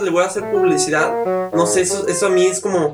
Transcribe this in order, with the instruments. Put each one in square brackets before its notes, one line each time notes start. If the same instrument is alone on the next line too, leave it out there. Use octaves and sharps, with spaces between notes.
[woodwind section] A3
F#4
A#3
F#3
G#2
G3
C5
D#5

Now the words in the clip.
le voy a hacer publicidad. No sé, eso, eso a mí es como...